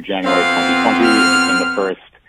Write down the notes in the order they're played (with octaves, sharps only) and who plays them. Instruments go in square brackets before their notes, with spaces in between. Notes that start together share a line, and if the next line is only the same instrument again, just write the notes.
[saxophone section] F2 B3 C4 [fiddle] F5
[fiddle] F6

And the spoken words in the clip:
January 2020, it became the first